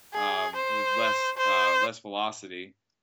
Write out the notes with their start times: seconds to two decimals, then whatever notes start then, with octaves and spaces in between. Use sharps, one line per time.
0.14 G#4
0.55 C5
1.37 C5